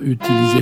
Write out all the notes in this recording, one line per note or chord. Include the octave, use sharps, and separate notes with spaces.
F4